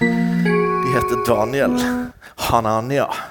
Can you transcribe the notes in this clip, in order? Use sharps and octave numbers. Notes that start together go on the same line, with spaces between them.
F3 A#3 B6
F#4 G#4 C#7 D7
B3